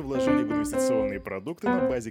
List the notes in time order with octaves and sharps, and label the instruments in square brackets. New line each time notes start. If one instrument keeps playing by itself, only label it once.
[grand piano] C4
D4
D4
C4
B3
C4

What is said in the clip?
вложили в инвестиционные продукты на базе